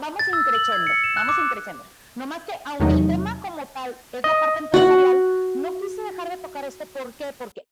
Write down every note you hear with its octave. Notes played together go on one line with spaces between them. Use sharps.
A6
E6
F#7
G#6
C#7
E7
F#6
D6
E2 C3 D#3 F#3 A3 D#4
D#5
F#4 F#5